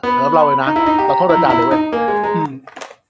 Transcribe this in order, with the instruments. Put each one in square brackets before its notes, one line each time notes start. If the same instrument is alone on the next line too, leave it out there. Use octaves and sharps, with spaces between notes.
[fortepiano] B3 [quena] B5
[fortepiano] D#4 [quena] A#5
[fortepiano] E4
D#4
G4
E4
E4
D#4
[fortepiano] A#3 [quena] G#5
[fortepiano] G#3
[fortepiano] G#3 [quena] A#5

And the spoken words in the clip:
แล้วเราเลยนะเราโทษอาจารย์เลยเว้ยอืม